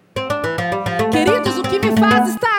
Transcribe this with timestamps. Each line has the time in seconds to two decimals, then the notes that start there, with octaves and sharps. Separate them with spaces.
0.16 C4
0.30 D4
0.44 E3
0.58 F3
0.72 G3
0.86 F3
0.99 A3
1.13 B3
1.27 D4
1.46 C4
1.64 C4
1.83 A3
1.97 A3
2.11 B3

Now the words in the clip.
Queridos, o que me faz estar